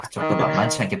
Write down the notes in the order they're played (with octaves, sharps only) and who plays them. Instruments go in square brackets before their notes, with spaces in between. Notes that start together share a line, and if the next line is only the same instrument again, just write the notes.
[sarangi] D#3